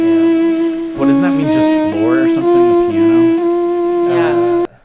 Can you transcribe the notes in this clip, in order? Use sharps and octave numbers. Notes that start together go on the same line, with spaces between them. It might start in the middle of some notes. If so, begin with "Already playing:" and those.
Already playing: E4
C#4
D#4
E4
F4
E4
F4